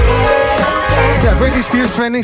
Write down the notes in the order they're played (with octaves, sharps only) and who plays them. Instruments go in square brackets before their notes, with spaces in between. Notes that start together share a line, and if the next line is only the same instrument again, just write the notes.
[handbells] A#4 B5 F#6
D5 G#5 D#6 G#6
C5 D#5
C6 C#6 F#6 A6
G#5 G6 G#6 A#6
A#4 A#5 F6 G6 D7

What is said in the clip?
Britney Spears trending.